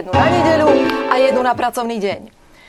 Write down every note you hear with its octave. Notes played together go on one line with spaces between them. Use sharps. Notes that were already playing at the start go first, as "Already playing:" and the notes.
G1 C3 C#5 G#5 A#5 E7
C4 C#4 E4 G4 A4 C#5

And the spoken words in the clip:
Jednu na nedeľu a jednu na pracovný deň.